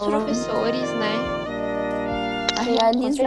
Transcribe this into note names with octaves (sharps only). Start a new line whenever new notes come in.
F2 C3 D#3 A#3 F4 D#5
D5
A#2 G3 A#3 D4 D#5
F5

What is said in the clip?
professores, né? a Sim, realizar